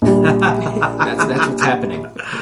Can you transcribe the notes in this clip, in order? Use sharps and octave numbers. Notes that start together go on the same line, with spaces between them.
A#1 G3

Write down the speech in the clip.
that's that's what's happening.